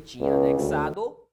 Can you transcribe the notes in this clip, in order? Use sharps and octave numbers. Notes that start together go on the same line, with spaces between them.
C#2
D2